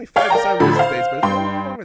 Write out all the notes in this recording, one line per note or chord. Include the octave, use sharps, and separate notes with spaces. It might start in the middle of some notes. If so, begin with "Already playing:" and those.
C#5 D5 F5 G5
A#4 D5 G5 A#5
A1 D3 F3 A4 B5
C5 F5
G2 G5 C6